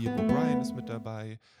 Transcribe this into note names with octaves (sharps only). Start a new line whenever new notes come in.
B3
A3
B3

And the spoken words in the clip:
Liam O'Brien ist mit dabei